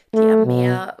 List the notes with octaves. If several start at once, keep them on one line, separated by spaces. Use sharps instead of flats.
A3
B2